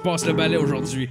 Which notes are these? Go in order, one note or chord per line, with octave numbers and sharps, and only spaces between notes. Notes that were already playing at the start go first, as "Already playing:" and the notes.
Already playing: A4
E2 C3 D#3 G#3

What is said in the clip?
passe le balai aujourd'hui.